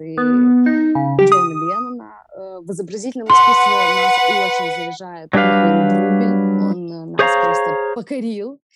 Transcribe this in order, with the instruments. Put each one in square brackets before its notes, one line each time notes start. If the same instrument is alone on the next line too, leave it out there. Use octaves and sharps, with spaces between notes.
[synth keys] B3
D#4
C#3
G4
D#6
[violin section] B4 F#5 [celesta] C6
[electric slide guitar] F#3 G3 D4 G4 B4 F5
G#4 C5 C#5 E5 F5 A#5